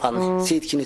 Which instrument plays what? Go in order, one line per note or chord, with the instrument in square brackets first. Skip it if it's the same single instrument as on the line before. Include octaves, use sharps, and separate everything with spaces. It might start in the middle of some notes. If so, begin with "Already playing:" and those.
[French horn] F#3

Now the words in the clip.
qaadnay sayidkiina